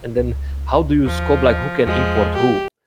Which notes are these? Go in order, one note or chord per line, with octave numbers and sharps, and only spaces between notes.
C#2
D#2 F3
E2 F3 G#3
G4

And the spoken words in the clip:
and then how do you scope like who can import who